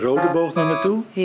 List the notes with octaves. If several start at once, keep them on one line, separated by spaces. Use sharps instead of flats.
F3 C#4 F4
G#5
E4 C#5 D6 D#6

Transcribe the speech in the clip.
Rodeboog naar me toe.